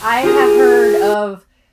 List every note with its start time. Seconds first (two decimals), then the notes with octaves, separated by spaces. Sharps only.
0.23 F4 G4 G#4 A#4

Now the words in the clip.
I have heard of